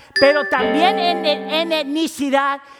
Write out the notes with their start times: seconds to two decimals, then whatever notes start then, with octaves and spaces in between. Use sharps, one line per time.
0.16 G4 A6
0.58 G3 C4 C#4 A4 D#5 G5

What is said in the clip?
pero también en, en etnicidad,